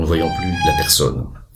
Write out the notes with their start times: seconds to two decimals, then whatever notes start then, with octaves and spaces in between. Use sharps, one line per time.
0.21 G5
0.54 G#5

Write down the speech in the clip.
ne voyant plus la personne,